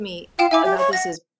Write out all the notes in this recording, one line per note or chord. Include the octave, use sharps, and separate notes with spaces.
F4 F5 G5 E7
E4 E5 G#5 D6
G4
C#5
F#5 A#6